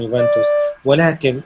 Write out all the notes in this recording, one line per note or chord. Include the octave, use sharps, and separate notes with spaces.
D5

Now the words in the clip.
يوفنتوس ولكن